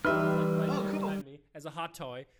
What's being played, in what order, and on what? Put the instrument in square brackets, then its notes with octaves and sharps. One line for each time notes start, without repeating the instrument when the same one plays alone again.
[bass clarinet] E3 [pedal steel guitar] G3 C6 F6 [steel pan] D#4 G4 [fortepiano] B4 E5